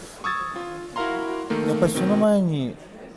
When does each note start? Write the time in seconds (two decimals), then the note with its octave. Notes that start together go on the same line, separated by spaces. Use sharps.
0.24 C#6 D#6 E6 G#6 A6
0.56 F4
0.96 E4 F#4 A#4 F5 A#5 C6
1.50 D#3 A3 A#3
1.94 B2 D#3 C4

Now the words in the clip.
やっぱりその前に